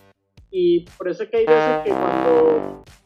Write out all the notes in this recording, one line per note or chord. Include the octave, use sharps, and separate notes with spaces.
D#3
C2
G1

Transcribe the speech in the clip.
Y por eso es que hay veces que cuando